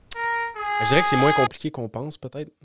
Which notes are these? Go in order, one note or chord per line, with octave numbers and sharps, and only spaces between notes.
A#4
G#4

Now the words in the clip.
je dirais que c'est moins compliqué qu'on pense, peut-être.